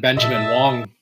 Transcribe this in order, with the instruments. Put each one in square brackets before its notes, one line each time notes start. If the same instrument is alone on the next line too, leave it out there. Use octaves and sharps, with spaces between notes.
[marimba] A#2 [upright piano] D#5 [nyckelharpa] E5 [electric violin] A5 E6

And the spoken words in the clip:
Benjamin Wong